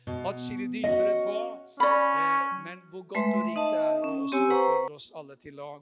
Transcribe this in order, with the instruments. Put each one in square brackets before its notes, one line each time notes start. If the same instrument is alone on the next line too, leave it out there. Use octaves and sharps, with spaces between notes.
[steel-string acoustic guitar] B2
[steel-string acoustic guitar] C#4 F#4 [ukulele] D#5
[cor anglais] C#4 [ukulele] D5 B5
[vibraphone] G#3 A3 B4 E5 C6
E5
D#4 D#5 E5 A5
C#4 C#6
C4 G4 C#5 G#5 E6
B4 C5 F#5 A#5 C#6